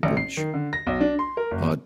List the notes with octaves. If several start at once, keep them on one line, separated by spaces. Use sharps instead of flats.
A1
C7
D#3
D3
A#6
B1
D4
C6
A#4
F#1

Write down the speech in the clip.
помощью. А